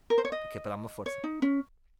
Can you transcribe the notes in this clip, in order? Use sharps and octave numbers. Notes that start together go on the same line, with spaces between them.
A#4
C5
C#5
D#5
C#5
D#4
C#4